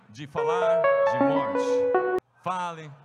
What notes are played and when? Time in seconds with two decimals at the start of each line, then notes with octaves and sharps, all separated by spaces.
0.38 A#4
0.62 E5
0.84 C#5
1.07 A5
1.21 C#4
1.36 B5
1.55 B4
1.95 F#4